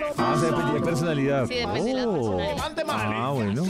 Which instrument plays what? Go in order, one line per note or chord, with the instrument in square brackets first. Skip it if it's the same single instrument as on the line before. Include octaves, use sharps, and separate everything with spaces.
[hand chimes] A#3 B3 F4 E5 C#6 D6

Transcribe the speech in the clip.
Ah, o sea, dependía de personalidad. Sí, depende de la Oh. personalidad. Ah, bueno.